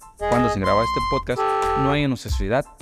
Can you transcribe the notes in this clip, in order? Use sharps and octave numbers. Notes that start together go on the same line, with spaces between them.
G#4 D#5
C6
G4 A4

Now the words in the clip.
cuando se graba este podcast, no hay una sociedad